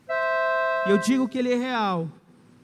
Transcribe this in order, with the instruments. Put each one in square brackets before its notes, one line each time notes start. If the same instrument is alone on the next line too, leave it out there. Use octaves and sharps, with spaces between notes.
[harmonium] C5 [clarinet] E5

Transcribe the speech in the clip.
E eu digo que ele é real,